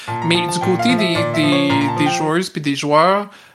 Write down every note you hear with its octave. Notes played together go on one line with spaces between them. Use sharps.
A#2 A5
A#5
F3 A5
A5
A#2 G5
F5
F3
E5
A#2 D5
E5
F3
C#5
A#2 A#5
A#5
A5
F3
G5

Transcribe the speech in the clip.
Mais du côté des, des, des joueuses puis des joueurs,